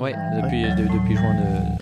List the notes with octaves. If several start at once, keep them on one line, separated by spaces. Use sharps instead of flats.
E3 G3
D2
C#3 F#3
A2 A5
E3 G3
D2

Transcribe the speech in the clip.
Oui, depuis, depuis juin de